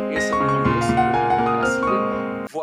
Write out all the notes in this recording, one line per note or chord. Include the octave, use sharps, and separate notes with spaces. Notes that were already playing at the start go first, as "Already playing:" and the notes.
Already playing: G#3 C4
G#3 A#6
C#6
C#3
C#6
A#2 C6
F5
A#2
F#5
A#3 G#5
F#5
A#3
D#6
C4 F6
C#6
G#3 D#6
C4